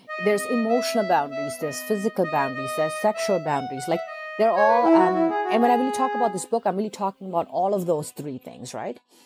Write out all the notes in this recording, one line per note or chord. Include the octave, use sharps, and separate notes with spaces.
D#5
D#5
E5
E5
D#5
D#5
D#5
E5
F#5
F#5
E5
D#5
C#5
B4
E4
F#4
E4
G#4
F#4
G#4